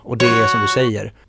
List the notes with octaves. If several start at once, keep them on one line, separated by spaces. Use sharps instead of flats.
F#4 C#5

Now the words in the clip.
Och det är som du säger,